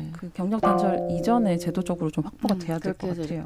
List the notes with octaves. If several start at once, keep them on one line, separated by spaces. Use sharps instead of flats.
F3 D5 F#5